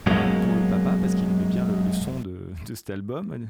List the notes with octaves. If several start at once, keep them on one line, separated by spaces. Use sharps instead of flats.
F#2 B2 F#3 G#3 A#3 C#4